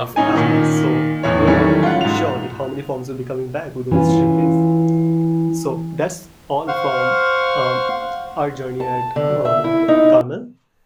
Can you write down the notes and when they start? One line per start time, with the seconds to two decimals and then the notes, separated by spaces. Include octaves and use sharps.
0.16 A2 C#4 D#4 G#5
0.35 A#2 D#3
1.23 E2 A2 C#5
1.47 D#3 E3 F#3 G3 A3 C#4
1.83 F4 F#5
2.01 G#2 F7
3.91 E3 C#4 F4
6.68 C5 F5 F#5 C#6 F6
8.80 A5
9.16 D3
9.45 E5
9.64 E4
9.88 D#4